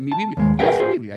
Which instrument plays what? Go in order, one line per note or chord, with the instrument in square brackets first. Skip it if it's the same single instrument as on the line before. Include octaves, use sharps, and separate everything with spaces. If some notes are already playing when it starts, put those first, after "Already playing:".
[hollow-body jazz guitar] A5
D#2 G#3
G#4 A#4 B4 E5 F#5 G5
F4 G#4 C5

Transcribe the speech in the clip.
mi Biblia. Lea su Biblia,